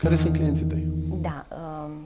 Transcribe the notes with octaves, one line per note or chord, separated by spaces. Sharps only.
E2 D#3